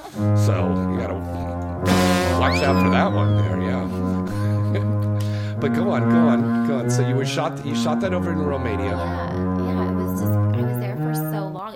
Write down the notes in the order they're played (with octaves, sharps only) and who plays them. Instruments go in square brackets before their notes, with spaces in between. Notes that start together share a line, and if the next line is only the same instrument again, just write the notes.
[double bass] G#2
F#2
F2
F#2
F2
F#2
G#2
F#2
F#2
G#2
A#2
A#2
A#2
B2
C#3
A#2
F#2
F2
F#2
G#2
B2
D#3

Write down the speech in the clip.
so you got to watch out for that one. There, yeah. but go on, go on, go on. So you were shot. You shot that over in Romania. Yeah, yeah. It was just I was there for so long.